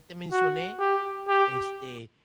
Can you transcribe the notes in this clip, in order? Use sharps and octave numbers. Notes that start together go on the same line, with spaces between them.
F#4
G4
G4